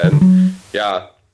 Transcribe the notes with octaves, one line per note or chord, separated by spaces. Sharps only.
E3
D3
F#3